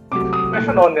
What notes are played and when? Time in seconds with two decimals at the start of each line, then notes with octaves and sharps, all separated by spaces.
0.12 C3 F#3 A3 D6
0.33 D#6
0.53 A#2 A3 F#6